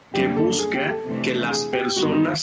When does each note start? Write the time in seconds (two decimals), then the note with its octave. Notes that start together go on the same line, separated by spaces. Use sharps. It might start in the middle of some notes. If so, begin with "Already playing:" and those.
0.14 F#2 D3 G3 A#3 G4
0.36 A4
0.59 G#4
0.75 G4
0.90 A4
1.05 F2 C3 E3 A3 D4
1.50 G#4
1.73 G4
1.96 G2 D#3 G#3 B3 F#4
2.12 D#4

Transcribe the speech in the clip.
que busca que las personas